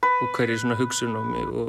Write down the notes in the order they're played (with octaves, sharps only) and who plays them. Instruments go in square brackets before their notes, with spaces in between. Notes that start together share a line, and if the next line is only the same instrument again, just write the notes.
[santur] B4